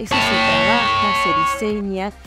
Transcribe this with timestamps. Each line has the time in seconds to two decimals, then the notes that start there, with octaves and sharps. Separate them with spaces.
0.11 C#5 A5